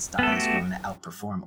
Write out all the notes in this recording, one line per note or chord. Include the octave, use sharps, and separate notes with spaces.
A3 B3 F#4 G4 A4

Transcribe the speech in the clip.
style is going to outperform